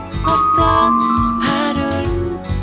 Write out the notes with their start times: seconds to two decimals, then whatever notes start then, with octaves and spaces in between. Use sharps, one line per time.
0.24 D#4 C#6 D#6
0.53 D#4
0.67 C6 D6
0.81 A#3
1.09 A#3 D6 E6
1.38 E4
1.66 A4
1.95 F4